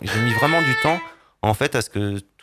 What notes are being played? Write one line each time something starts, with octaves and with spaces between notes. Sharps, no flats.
A4
A#4
A4
A4
E4